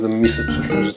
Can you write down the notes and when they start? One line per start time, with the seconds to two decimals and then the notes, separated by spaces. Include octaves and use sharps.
0.24 D2 F#6 A#6 F7
0.48 F1 D2 A#3 D4
0.70 D#3 F#3 G3 D#4 A#4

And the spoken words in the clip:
да мислят всъщност за